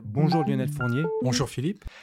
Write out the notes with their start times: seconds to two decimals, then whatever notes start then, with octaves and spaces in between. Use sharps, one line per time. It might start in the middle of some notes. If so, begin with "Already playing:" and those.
0.05 G#2
0.18 F3
0.32 G5
0.47 G#3
0.63 D3
0.81 F6
1.04 A4
1.22 B3